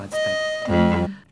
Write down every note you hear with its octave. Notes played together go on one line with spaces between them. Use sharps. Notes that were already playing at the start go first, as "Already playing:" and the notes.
D#5
F2